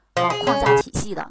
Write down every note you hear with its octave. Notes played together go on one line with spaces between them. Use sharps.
F3
G#4
C#4
C#3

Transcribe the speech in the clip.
呃框架体系的。